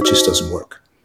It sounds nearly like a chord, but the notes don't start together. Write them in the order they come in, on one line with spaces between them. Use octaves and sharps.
D#4 F#4 C5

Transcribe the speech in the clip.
It just doesn't work.